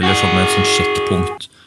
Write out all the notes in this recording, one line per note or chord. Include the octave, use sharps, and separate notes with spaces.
F#4 G#4